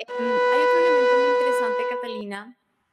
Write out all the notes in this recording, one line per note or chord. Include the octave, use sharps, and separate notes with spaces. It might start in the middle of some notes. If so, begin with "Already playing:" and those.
B4